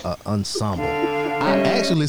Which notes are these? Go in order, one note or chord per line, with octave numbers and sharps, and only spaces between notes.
D3 F5
G3 C#4 C#5 D#5 E5